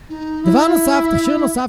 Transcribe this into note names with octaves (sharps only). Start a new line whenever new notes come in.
D#4
E4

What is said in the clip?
דבר נוסף, תכשיר נוסף